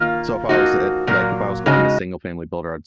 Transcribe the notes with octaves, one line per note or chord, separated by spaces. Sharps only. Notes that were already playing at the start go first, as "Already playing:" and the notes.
Already playing: D#3 A#3 F4
F3 A#3 D#4 F#4
A#2 F#3 A#3
C#3 G#3 D#4 F#4